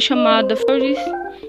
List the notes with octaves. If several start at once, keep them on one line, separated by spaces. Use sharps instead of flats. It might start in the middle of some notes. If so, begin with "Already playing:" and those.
D#5
C5
A#4
C5
F5
G5